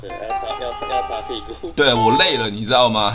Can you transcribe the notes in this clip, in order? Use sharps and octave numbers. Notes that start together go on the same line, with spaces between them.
F4
G4
G#4
G#4
G#4
G4
G#4
A4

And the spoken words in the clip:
对，要擦要擦要擦屁股。对，我累了，你知道吗？